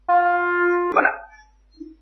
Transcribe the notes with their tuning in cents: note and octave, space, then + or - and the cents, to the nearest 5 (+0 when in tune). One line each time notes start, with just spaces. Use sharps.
F4 +10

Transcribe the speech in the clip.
Voilà.